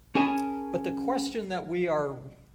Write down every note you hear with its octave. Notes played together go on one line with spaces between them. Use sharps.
C#4 G#4 A#4 G#5 A5 B5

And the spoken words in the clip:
But the question that we are